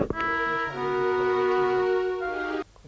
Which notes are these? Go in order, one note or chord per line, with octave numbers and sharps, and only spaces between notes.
E4 A#4
B3 F#4
D#4 G4 G#4 F5